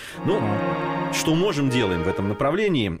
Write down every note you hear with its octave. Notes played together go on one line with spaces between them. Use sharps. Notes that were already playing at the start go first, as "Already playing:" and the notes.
D#3 F3 C#4 A#5
D#4 G#4 A#4